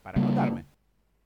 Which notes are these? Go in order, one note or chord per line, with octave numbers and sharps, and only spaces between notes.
C#3 G3 A#3